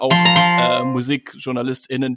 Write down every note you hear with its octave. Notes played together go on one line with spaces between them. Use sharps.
F3 C6
A#5
F3 C6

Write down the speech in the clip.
auch äh, MusikjournalistInnen